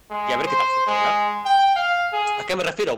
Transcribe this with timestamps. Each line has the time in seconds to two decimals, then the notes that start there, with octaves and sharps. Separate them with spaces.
0.10 G#3
0.46 C5
0.87 G#3
1.45 G5
1.76 F5
2.12 G#4